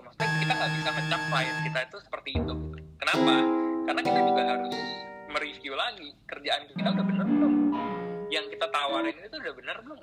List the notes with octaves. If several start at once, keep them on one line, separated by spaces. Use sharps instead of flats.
D#3 A5 G#6
D#2
C4 E4 G#4 A#4
G3 B3
A#4
F3 G3 D#5
G3 A#3 B3 D4
G#4 D#5 F5 G#5 B5
E4 D5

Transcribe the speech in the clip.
Maksudnya kita nggak bisa ngecap klien kita itu seperti itu gitu. Kenapa? Karena kita juga harus mereview lagi kerjaan kita udah bener belum? Hmm, yang kita tawarin itu udah bener belum?